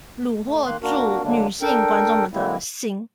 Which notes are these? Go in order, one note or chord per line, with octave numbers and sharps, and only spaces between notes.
A3
D#3 A#3 C6 F#6
A#3 D4 F#4 A#4
D3 F#3 G#3 A#3 D4
D4 A4 A#4 G5
D3 G#3 A#3 C4 E4